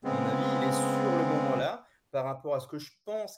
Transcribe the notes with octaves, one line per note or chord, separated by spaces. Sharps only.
C#3 G#3 B3 C4